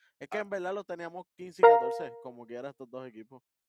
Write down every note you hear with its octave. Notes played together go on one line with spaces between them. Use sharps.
A#4 F5 A#5